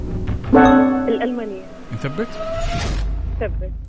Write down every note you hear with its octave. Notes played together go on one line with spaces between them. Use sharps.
C4 D4 A4 C#5 F#5